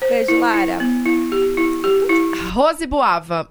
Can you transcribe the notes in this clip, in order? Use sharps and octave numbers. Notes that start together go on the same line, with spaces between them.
C5
E4
E4
B3
E4
G4
E4
G4
E4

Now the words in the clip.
Beijo, Lara. É tu? Rose Buava.